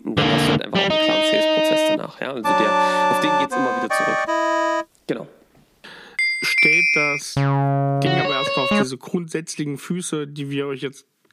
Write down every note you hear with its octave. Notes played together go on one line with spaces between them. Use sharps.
D3 A#3
G3
D#4
F#3 D4 A5 D6
B3 C5
D5 D#5 G5 C#6
E4 D#5
C7
D7
D#7
C#3
F#4
C#5
C#5
G#3